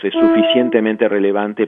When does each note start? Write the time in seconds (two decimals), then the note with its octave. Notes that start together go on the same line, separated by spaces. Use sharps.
0.15 E4